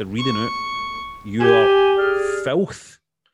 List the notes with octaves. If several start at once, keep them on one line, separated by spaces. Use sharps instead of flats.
C#6
G4 G#5
G#4 D5 F6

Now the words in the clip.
and reading out your filth.